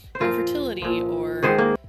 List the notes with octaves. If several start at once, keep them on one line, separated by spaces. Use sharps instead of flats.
C5
A#2 F3 F4 A#4
A#2 F3
G#2 D#3 G#4 C5
A#3